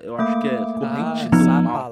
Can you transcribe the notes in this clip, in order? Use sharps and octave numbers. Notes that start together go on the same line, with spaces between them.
A3 A#3 D6
F3 B3 D#4